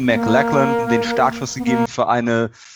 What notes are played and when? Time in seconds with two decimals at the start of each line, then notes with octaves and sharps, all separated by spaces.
0.06 B3
0.14 A#3
1.58 B3
1.65 A#3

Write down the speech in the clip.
McLachlan den Startschuss gegeben für eine